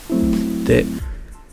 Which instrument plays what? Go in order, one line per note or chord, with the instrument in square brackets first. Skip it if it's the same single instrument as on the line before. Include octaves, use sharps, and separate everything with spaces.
[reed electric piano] F#3 A3 C4 E4